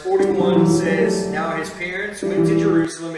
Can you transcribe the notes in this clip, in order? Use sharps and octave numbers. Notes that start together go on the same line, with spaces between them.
G3
G3
F#3
E3
F#3
G3
A3
G3
E3